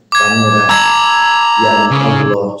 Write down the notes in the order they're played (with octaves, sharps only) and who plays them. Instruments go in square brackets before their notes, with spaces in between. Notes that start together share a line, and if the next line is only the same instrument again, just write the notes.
[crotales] D6 G#6
[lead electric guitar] A5 A#5 [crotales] E6 G#6
[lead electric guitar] C#3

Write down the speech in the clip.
pangeran yakni Allah